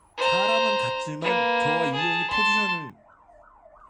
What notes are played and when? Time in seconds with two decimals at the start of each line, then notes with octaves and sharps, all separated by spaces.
0.18 C5 A#5
1.21 A#3 B4
1.94 G#4 A5
2.30 A5 C6